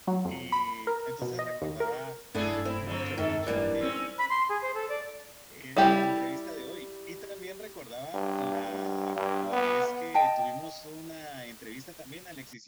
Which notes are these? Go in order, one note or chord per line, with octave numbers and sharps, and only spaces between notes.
F#3
F2
B5
A#4
B2
D#5
D#2
A#4
D1 G2 D3 A3 D4 E4 G#4 A4
C4 E4
D3 F3
F2 D#3 G#3 A4
D1 E3 G3 A#3 D4
C4 C#4
B5
C6
G#4
C5
A4
D5
G3 E4 G4
G2
G2
G2
B3
D#5 G5 A5